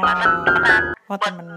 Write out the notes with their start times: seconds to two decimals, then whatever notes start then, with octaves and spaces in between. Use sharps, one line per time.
0.03 D#6 F6
0.25 E6 F#6
0.47 F6 G6
0.63 G6
0.69 F#6 G#6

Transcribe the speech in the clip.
Selatan temenan Oh, buat temenan.